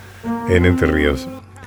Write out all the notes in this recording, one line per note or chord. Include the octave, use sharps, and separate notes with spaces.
A#3
C4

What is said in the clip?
en Entre Ríos.